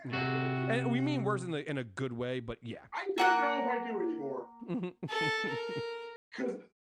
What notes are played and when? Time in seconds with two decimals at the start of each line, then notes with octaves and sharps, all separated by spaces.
0.12 C3 F#4
3.18 A#3 F#5 F#6
5.09 A4
5.48 A#4